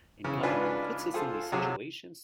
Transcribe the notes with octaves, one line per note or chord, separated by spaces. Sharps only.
C#3 E3
G#2 D4 F4 B4 F5 G#5
F4 G#4 A4 C5
C3 F#3 G#4